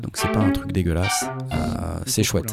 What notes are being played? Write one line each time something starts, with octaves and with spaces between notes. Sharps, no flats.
A3 G4
C#4
F#5 G5 A#5 D6 F6
C3
G1 D#2 F5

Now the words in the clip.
Donc c'est pas un truc dégueulasse. Euh, c'est cool, chouette.